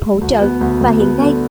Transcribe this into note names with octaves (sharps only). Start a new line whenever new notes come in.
D2
B3
D2
D2
B3
D3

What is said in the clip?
hỗ trợ và hiện nay